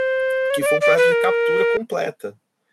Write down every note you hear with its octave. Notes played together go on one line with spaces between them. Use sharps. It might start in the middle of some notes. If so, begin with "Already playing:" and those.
Already playing: C5
C#5
C#5
D5
D5
B4
A#4